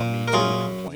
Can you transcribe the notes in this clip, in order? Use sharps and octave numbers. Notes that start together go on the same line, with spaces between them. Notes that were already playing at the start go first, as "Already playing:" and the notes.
Already playing: A#2
A#4
F#2 F4 G#4